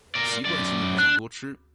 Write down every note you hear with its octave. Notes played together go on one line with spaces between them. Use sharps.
A#4 D5
F#2 D5
D4 F#6